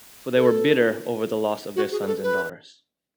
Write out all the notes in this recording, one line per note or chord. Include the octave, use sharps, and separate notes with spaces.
A4
F#4
G#4
B4
A4
B4